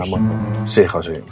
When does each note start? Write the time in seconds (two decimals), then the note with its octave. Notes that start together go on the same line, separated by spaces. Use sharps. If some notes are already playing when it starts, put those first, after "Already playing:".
0.15 A2 A3
0.40 A2 G#3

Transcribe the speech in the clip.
Con la moto. Sí, José.